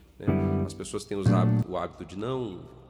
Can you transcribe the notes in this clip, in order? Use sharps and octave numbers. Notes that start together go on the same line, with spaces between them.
F#2 D3 G3 B3 E4
A#2 F#3 A3 D4